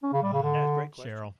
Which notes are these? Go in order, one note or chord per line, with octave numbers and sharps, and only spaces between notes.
C#4
C#3
G3
C#3
D3